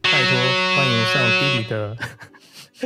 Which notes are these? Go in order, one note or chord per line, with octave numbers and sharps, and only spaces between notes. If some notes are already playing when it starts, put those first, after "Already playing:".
F#3